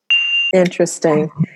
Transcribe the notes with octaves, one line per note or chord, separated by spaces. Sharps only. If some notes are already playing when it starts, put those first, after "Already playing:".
F7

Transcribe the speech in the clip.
Interesting.